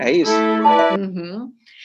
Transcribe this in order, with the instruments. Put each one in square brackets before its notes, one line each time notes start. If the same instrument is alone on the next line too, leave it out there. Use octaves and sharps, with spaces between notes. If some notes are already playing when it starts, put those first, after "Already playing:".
Already playing: [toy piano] B5
[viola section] A3 E4 A4
[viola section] E4 B4 D5 [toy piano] A5
[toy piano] E5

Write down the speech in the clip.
É isso. Uhum.